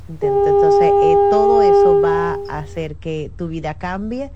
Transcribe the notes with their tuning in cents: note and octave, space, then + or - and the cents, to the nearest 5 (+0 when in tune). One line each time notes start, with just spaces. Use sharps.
G4 +45